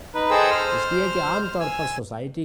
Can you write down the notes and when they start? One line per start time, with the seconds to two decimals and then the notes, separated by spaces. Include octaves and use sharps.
0.15 D#4 B4
0.30 G#4 A4 C5 D#5 G5 E6
0.51 C5 F6
1.60 G#5 E6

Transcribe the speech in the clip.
ہے۔ اس لیے کہ عام طور پر سوسائٹی